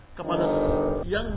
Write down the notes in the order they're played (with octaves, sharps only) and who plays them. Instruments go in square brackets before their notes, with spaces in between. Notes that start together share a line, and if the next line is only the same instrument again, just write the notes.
[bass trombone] G1 [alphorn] D#3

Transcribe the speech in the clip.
kepada yang